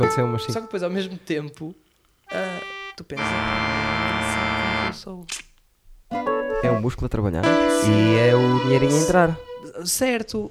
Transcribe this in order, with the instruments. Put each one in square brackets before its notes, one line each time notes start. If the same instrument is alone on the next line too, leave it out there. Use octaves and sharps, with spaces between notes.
[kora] A4
[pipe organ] G4
D#2 A2 C6 D6
[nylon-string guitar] B3 D4 B4 [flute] F5
[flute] A4 [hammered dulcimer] C#5
[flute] A4
[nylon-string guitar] F3 A#3 C4 [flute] E5
[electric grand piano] D4 E4 [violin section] B4